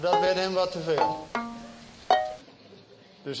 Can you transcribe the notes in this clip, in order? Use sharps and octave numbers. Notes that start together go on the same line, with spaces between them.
G#4
D#3 A5
A#3
D#5 F#5